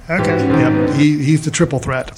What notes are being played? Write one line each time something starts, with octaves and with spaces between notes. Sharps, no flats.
G#2 E3 G4
F#4
C#4
G#2 D#3 C4
B3
D3 C4